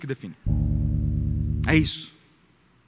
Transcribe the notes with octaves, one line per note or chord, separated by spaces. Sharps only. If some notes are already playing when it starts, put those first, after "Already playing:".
G#1 D2